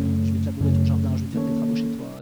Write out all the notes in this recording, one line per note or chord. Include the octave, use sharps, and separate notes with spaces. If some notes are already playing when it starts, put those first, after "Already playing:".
Already playing: F#2 C#3 A3 C#4
F#2 C#3 A3 C#4
D#3 A#3 C#4 A4 C#5